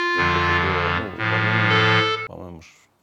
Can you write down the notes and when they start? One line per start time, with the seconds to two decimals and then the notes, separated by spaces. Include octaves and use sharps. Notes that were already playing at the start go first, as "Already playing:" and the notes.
Already playing: F4
0.17 F2 D3 F3
1.18 A2 F3
1.69 A4